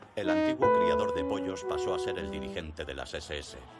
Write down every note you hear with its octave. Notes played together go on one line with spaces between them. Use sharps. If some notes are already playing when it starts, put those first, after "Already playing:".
D#4
A3 B4
C#4
F#4
G3